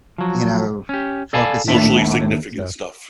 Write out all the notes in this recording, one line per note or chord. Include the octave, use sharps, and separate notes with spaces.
F3 F#3
C#4 G4
A4 D5 F5 G#5 A5 B5
D#2 D4 E5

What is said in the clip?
you know focusing Socially on significant stuff.